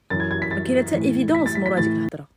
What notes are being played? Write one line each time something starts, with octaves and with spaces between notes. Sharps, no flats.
F#2 E3 A6
G#6
G#6
B6
A6
A2 E3
B6
A6
B6
B6
A2 E3 A6